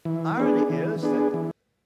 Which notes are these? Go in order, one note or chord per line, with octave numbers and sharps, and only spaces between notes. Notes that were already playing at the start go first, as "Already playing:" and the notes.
E3
B3 D4 G#4
E3
B3 D4 G#4
E3